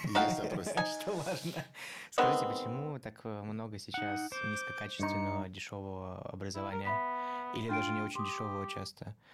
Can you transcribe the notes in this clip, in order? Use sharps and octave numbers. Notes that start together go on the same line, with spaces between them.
D#4 F#4 F5 G5
D#4 G#5
D#3 G#3 B3 C4
D#4 F#5
C5 D6 G6
G2 D#4 C#7
E4
A#4
B3 E5 B5 B6
D4 F4 G5 D7
G4 C6 D#6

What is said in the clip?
Есть опросники. Что важно. Скажите, почему так много сейчас низкокачественного, дешевого образования? Или даже не очень дешевого часто,